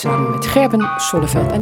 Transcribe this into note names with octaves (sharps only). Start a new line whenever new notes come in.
C#3 G3 A3 A#3 C6 D6
G5 C#6 D#6 F#6
C2 A4
C#2 G2 C3 F4 C#5 E5